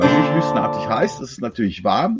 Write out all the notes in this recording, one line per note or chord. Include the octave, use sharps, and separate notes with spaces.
A#2 D3 D4 C5